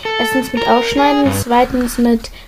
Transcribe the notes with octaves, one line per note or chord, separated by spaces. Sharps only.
A4
A#4
G#4
G2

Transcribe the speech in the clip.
Erstens mit Ausschneiden, zweitens mit